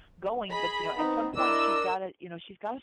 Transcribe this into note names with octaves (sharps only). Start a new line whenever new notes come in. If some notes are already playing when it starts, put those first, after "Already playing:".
G#4 D#5 B5
B3 C4 D#4
D4 E4 A#4 D#5 E6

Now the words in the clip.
going, but you know, at some point she's got to, you know, she's got to